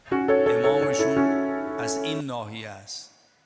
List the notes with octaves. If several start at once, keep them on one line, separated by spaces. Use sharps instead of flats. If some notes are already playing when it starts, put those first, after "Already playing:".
C#4 F#4
A4 C#5
A4 C#5
A4 C#5
A4 C#5
E4 A4
C#4 F#4